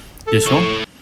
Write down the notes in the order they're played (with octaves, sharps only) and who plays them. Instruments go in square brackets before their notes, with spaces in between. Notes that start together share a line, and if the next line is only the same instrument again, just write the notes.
[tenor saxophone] A4
[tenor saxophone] A2 [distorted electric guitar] A4 C#5 [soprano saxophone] C#6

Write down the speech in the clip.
でしょ？